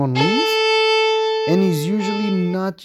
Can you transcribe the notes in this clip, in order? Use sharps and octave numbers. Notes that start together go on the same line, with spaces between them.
A4
A4